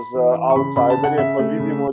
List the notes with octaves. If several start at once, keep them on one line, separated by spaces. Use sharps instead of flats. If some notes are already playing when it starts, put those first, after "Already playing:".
Already playing: B5
E3
E3
C#6
C#3 B5
C#3 B5
A5
C#3
F#5
C#3 E5
A3
C#3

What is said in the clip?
za outsiderje, pa vidimo,